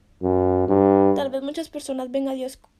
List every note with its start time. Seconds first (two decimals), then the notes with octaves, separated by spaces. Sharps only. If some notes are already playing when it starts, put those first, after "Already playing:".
0.22 F#2
0.69 G2